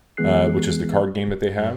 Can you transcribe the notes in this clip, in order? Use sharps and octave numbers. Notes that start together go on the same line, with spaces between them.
E3 G#3 B3 G#4 F#6 C7